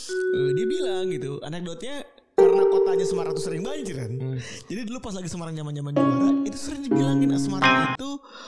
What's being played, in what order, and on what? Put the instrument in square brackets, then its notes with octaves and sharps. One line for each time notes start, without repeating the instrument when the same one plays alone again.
[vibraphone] F#4
[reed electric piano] G4 A4 A#4
[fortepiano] C#4
C#3
[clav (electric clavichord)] C3 C4 G#5